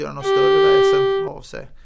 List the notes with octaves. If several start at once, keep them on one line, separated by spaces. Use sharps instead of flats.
G4